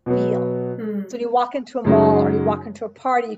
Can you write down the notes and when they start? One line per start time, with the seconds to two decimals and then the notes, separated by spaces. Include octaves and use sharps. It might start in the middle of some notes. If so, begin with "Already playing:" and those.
0.06 B2 F#3 B3
1.85 F#2 C#3 G#3 D#4 F#4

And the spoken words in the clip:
feel. Hmm. So when you walk into a mall or you walk into a party, you